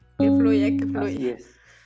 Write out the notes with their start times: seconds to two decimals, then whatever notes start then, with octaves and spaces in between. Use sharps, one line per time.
0.19 G2 C#4